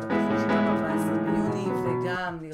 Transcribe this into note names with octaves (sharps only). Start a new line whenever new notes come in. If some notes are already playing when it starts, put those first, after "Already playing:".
Already playing: A2
G#3 B3 E4
A2
G#3 B3 E4
A2
E3 G#3 D#4
A2
E3 G#3 D#4
B2
F#3 B3
B2